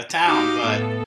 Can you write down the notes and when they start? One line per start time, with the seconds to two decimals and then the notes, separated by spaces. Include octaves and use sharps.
0.25 D#4 F#4 G4 F5 D6
0.63 A2 B3 A4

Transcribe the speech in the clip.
of town, but